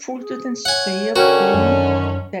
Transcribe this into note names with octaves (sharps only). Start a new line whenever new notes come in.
G#4
C#5 F#5 G#5
D3 C#4 F#4 A#4 G5
F#2 D#3